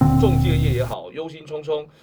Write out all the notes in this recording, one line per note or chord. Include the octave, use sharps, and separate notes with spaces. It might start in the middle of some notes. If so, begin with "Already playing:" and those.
D1 A#2 D3 C4